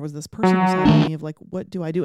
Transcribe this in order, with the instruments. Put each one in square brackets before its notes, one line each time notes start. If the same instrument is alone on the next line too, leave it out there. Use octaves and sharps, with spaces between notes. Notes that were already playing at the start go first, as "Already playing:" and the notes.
[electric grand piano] F#3
[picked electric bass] D#3 A3 D4